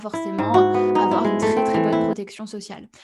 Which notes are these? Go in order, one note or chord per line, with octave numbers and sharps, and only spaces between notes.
E4
G#2
F#4
B3
D#4
E4
G#3
A3
C4
E3
E4